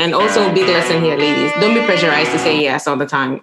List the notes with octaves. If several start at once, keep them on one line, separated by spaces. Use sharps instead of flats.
G2
B2
D4
F#2 B2